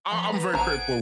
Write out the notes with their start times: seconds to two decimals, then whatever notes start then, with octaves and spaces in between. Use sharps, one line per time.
0.11 F3 B3 B4 A#5
0.54 A1 G#4 C5 F#5 G#5 A#5 D7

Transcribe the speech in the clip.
I, am very critical